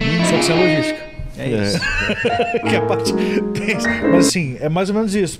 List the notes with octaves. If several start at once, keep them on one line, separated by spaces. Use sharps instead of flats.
A3
D#4 E4
F4 G#4
D#4
F5
A2 A#4 G#5
F#3 G#3
A#3 D5
A#6 C7
G#3 C#4 D4 E4 A4 C5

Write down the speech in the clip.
Só que sem a logística. É isso. que é a parte. tem- Mas assim, é mais ou menos isso.